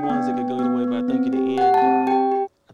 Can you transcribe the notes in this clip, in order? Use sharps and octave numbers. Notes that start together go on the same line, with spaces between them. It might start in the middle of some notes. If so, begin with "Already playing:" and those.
Already playing: D4 G5
B3
B3
B3
B3
C4
G4
G4 F#5
A5
C4
G4 G5
G4